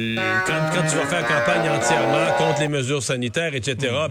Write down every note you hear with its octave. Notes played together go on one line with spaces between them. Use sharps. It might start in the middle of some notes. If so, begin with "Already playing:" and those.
F#3
D#3
F3
D#3
C#3
A#2
A#2
A#2
A2
A2
A#2
A2
A#2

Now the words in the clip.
quand, quand tu vas faire campagne entièrement contre les mesures sanitaires, etc., mhm.